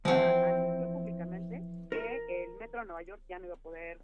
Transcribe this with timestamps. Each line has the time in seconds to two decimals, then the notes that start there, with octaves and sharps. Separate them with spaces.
0.05 E3 F3 C4 F#5
1.92 A#4